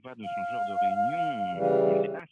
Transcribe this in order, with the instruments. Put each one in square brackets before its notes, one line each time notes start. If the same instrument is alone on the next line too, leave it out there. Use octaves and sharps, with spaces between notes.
[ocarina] F5
[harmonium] C#3 E3 G3